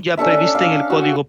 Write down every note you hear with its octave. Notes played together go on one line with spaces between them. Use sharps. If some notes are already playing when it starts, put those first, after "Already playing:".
C#4 D4 A4 E5
F5
F#4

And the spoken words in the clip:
ya prevista en el Código